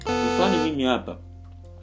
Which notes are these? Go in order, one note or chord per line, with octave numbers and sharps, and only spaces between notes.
B3 A4